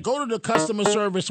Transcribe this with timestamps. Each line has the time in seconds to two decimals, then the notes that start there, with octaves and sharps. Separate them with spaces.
0.55 D#3
0.86 G#3